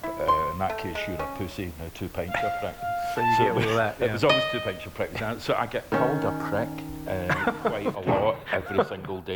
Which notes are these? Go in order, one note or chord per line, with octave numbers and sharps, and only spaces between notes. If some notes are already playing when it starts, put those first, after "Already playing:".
E4
C6
A3
G#3
C#4
F5
F5
A5
D#5
D#3 C#4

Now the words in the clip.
But, uh, in that case, you're a pussy. Now, two pints, you prick. So you get all that, It was always two pints, you prick. So I get called a prick uh, quite a lot every single day.